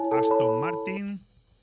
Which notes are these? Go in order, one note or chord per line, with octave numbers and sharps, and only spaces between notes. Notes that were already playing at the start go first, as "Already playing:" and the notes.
Already playing: E4 C#5 G#5 A5
A4 A5
C#5 B5